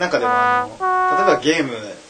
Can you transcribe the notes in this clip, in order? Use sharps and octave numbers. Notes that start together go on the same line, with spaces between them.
B3
F#4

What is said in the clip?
なんかでもあの例えばゲーム